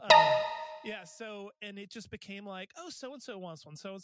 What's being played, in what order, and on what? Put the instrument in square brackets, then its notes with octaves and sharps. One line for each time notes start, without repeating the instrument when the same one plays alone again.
[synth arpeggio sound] D#5 A5 A#5